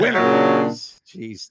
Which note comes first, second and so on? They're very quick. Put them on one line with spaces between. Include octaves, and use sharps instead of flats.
F#3 A#2 C#3 D4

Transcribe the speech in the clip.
Winner. Jeez.